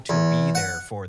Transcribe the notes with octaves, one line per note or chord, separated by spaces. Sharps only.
E2
F#5